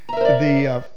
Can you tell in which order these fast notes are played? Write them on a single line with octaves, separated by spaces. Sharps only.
A#5 E5 A#4 C5 D5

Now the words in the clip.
the uh,